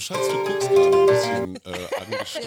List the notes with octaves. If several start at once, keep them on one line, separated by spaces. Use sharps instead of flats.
D3 G3 C5
A#4
G#4
C3 G3 G4
F4
F4
A#2 G3 D4
A#3